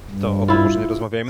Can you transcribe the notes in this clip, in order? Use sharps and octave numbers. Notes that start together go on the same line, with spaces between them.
G2
E4 F4